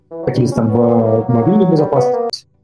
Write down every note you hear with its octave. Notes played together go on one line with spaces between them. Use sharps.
E3
F#3
G3
C#4
B3
G3
A#3
F#3
A#3
F#3
F#3
G3
B3
A#3